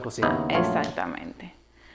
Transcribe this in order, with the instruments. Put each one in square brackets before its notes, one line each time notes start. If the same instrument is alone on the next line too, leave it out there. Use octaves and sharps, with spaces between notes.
[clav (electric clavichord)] D#2 C#3 B3 D#4 E4 D#5
A#1 F#2 F#3 A3 F4 C#5